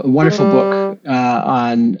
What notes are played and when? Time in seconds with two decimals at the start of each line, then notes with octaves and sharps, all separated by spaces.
0.22 F#4
0.30 G#3
0.38 G3